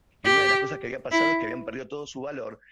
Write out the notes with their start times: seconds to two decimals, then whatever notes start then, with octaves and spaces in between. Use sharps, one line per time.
0.25 G4
1.11 E4